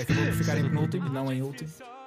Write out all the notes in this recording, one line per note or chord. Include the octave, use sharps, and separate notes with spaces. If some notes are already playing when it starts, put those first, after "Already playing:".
A2 E3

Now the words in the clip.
Acabou por ficar em penúltimo, não em último.